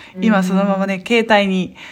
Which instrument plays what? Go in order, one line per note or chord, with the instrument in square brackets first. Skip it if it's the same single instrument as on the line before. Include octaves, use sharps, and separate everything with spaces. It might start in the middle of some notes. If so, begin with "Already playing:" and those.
[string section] F#3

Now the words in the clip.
今そのままね携帯に